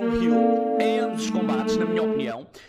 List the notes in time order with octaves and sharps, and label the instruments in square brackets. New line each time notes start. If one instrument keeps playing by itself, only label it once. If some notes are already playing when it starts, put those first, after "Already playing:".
Already playing: [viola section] A#3
[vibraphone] C4 D#4 A4 D5 F5
[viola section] A3
[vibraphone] G3 A#3 D#4
A#3 F4 A4